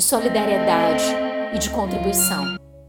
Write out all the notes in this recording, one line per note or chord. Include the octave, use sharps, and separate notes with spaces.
A3 C4 D#5
F#3 F4
F6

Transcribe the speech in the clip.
solidariedade e de contribuição,